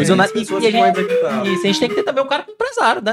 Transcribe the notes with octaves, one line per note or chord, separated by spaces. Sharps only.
B3
A4
D#4
F5
G#4
B4
A3
F4
D#4
G#4